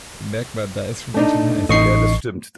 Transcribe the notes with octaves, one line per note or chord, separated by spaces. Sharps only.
A3 D4 D#4
A1 D#4 D#5 C#6 C7